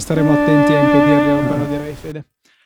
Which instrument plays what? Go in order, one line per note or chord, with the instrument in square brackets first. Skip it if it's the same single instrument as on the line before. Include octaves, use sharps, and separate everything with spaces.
[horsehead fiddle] D4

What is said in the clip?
staremo attenti a impedirglielo, però uh direi Fede.